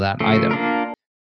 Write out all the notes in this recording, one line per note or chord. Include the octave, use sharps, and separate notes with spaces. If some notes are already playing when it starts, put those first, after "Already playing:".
C#3 F3 A3
A#3 D4 F4 A#4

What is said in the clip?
that either.